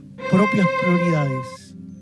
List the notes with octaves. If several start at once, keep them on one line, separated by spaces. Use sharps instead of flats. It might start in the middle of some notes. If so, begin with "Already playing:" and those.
C5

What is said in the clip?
propias prioridades